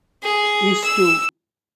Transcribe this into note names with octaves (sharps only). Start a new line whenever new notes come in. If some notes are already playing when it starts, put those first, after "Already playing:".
G#4
E6